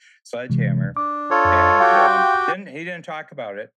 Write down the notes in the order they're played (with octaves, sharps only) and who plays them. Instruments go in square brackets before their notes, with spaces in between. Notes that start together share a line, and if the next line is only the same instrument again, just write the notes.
[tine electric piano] C3 E3 G#3
[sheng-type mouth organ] D4 [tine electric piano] D6
[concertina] F4 A4 C#5
[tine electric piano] F2
[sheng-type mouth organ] F#4 G4 G5 [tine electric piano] F5 C6